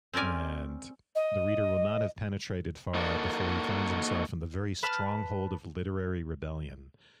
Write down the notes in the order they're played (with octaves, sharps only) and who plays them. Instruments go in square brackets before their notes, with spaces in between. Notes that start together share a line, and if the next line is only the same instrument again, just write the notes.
[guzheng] C4 C#4 A#4 D5 G#5
[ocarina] D#5
[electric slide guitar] A#3 D#4 F#4 A4 A#4
[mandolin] B4 A5 F6